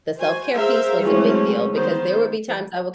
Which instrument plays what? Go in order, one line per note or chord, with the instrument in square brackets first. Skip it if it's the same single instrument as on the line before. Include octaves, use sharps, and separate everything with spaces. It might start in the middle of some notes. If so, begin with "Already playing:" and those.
[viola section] F#4 C5 G#5
G#4 A#4 C5 E5 F5
E3 F#3 G#3 A3 C4 C#4
D#3 B3 C5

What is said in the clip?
The self-care piece was, was, a big deal because there would be times I would